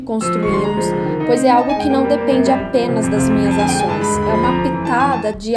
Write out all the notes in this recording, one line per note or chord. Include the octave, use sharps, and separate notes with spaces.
F3 E6
G#3
C#6
D3 C6
G#3 A#5
F3
D3
D#3
D#4
C4
D#4
A5
D#4
G#5
G#3 G5
A#3 G5
G3
A#3
F#2
G3
G3
F3
C3
F2
C3
F2
F2
A5
D3 G#5
G5
G#3
G#5
G2 A5
G#3 B5
D3
B5
F3
B5
F2 A#5
F2
E3
E3 A5
F2 G#5
A5